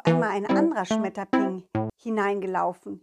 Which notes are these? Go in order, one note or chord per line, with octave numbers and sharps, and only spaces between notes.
E3
G3 C4 E4
A3
C4 E4
A2